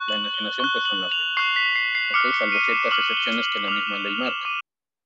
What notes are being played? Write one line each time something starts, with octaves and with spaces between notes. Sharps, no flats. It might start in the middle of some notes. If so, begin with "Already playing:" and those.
Already playing: C#6 F#6
F#7
G7
C#6 F#6 G7
F#7
F7
C#6 F#6 C7
B6
C7
C7
D6 F6 C#7
C#7
D#7
E7
D6 F6 F#7
G7
F#7
D6 F6 F7
E7
E7
E7
D6 D#7